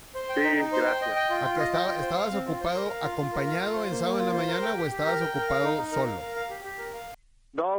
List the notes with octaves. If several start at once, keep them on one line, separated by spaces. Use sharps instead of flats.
C5
G5
D#4
D#4
C5
G5
D#5
G5
F4
F4
D#5
G5
F4
C5
F5
C4
F4
C5
A#4
F5
F4
F4
A#4
F5
F4
C5
A#3
A#3
F4
C5
A#4
G5
G4
G4
A#4
G5
A#4
F5
D#4
D#4
A#4
F5
A#4
F5
G4
G4
A#4
F5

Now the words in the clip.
Sí, gracias. Acá estaba, ¿Estabas ocupado acompañado en sábado en la mañana o estabas ocupado solo? No,